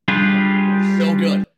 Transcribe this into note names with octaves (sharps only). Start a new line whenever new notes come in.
G3 D4 F4 G4 G#4